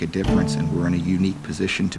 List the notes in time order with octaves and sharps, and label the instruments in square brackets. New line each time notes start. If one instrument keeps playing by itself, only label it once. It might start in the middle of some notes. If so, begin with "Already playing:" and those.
[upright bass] D3 A3